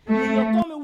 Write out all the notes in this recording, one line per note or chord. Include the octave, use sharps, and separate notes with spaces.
A3